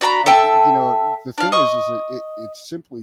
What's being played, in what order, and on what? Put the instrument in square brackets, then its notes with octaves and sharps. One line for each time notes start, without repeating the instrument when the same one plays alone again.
[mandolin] D4 F#4 A#5 B5
A4 E5 G5 A5
D4 F5
D#5 C#6